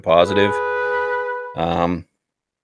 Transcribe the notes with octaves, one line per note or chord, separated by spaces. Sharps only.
G#4 B4